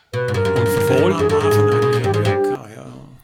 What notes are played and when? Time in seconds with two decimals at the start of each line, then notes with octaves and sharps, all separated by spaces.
0.14 B2 B4
0.28 G#2
0.34 G2 A#4
0.45 F#2
0.56 G2
0.66 F#2
0.77 G2
0.87 F#2
0.98 G2
1.19 F#2 G#4
1.29 F#2 A4
1.41 G2 G#4
1.51 G#2
1.72 A#2
1.82 B2
1.93 A#2
2.04 G2 G4
2.14 G#2 G#4
2.24 G2 G4